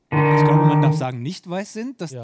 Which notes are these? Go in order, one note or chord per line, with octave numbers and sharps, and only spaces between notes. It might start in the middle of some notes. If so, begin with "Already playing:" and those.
D3 D#3